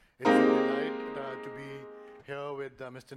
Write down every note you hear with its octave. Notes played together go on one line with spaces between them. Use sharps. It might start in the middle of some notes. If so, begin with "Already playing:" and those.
G#3 A#3 C4 D#4 G4 A#4